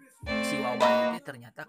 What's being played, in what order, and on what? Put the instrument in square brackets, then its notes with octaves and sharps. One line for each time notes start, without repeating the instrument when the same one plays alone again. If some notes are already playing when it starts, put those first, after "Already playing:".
[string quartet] A3 C4 D5
[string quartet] A#3 F#4 [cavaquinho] B4 D#5 A#5